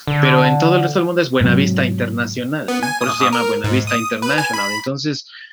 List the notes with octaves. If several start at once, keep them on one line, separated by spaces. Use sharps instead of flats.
D3
G#2 C3 F#3
B3
G#5
D#6
A#4
G#2
D#6
B4
G#5
B5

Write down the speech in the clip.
pero en todo el resto del mundo es Buenavista Internacional, ¿no? Por eso se llama Buenavista International. Entonces,